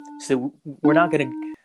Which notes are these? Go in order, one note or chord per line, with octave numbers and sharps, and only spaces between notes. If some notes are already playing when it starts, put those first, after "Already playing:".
Already playing: D4
D4
D#4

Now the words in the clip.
So we're not going to